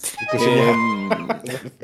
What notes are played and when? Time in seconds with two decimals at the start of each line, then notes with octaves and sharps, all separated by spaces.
0.17 G#5
0.27 D#5
0.38 B5
0.48 A#4
0.59 C6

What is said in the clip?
29.